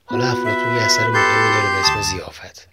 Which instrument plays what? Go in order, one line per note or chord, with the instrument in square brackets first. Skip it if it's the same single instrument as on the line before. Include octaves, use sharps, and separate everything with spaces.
[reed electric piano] B3 F4 F#4 [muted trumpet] B4
[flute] E5
[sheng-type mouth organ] G4 C6 G6 [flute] A4
[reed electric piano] D2 D#6 [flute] A5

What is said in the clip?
حالا افلاتون یه اثر مهمی داره به اسم زیافت.